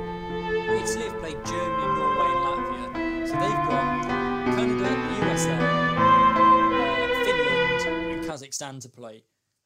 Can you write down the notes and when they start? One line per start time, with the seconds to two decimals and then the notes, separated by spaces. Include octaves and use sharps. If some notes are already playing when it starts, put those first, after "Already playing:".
Already playing: F3 A4
0.30 F3
0.68 A2
1.06 A3
1.44 A2 C5
1.82 G3
2.19 F4
2.57 B3
2.95 E4 E5
3.33 D3 F4
3.70 B3 F4
4.09 B3 G4
4.46 B2
4.84 C4 A4
5.22 E3 B4
5.60 B3 D5
5.97 A2 C5
6.36 E4 C5
6.73 C4 B4
7.12 C4
7.50 F3
7.87 E4